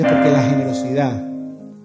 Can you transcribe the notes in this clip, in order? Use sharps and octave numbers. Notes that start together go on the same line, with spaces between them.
C4 D5 D#5 F5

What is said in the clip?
Es porque la generosidad